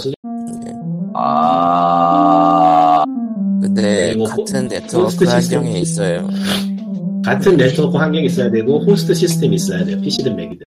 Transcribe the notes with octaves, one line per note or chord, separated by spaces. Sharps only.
A#3
E3
F3
G3
A3
A#3
C4
D4
C4
A#3
A3
G3
A3
G3
A3
A3
F3
E3
G3
A3
G3
F3
G3
F3
E3
D3
F3
G3
A3
A#3
F3
E3
E3
G3
F3
G3
A#3
A3